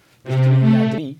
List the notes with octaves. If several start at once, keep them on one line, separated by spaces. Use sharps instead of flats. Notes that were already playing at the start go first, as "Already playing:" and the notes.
C3
A3